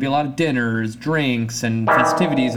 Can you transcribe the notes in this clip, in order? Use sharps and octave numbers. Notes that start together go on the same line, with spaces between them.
D#3 E3 G3